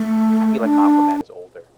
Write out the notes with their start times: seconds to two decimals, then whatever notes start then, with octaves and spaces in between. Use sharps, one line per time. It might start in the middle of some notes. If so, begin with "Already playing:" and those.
Already playing: A3
0.63 D4